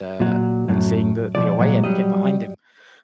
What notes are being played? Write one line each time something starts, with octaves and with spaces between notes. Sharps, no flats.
A#2 F#3
F#2 A2 F#3
B2 E3 F3 D5
A#2 F#3 G#3
F#3 G3 D#5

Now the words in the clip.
uh, and seeing the the away end get behind him.